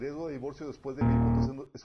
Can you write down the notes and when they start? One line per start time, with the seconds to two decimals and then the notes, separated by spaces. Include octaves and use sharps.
1.01 D#1 A#2